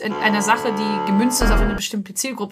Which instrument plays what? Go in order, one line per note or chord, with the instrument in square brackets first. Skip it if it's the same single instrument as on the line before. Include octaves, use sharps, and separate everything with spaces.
[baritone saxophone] D2
[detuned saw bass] E1 [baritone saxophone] A#3